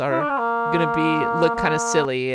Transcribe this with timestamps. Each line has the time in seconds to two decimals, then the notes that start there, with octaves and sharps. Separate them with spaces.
0.11 E4
0.21 D4
0.29 C#4
0.38 A#3
1.55 A#3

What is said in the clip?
are going to be look kind of silly